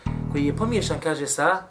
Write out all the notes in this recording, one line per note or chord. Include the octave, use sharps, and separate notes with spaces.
D#1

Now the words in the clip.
Koji je pomiješan, kaže, sa,